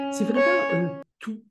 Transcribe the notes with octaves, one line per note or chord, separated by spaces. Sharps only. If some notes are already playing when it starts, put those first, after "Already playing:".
Already playing: C#4
C#5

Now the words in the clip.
vraiment un tout.